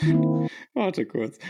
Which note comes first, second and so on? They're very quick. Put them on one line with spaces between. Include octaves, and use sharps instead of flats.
D#3 E4 C4 A#3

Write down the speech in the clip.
Warte kurz.